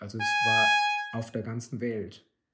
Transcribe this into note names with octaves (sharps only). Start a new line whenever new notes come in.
G#5